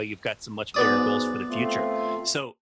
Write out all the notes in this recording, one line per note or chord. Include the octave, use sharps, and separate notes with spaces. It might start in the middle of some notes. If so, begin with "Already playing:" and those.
G#2 F#3 G#3 B3 D5 D#6
A3 C4 F4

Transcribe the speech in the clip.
you've got some much bigger goals for the future. So